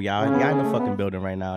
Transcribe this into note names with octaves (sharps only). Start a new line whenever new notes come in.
C#3 C#4
B3
C#4
A3
B3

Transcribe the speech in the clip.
Y'all, y'all in the fucking building right now.